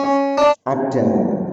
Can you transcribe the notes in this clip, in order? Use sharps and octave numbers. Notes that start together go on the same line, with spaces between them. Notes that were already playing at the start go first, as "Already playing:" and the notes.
Already playing: C#4
D4